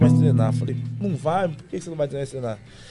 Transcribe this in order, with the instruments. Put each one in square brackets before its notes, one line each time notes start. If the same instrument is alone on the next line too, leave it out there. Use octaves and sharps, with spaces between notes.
[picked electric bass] A#2 D#3 A#3 B3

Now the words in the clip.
mais treinar. Eu falei, não vai? Por que você não vai treinar?